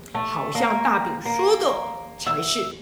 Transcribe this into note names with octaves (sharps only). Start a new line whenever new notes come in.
A3
A#3
A#3
E5